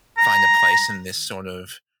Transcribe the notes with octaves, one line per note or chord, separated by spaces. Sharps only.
A#5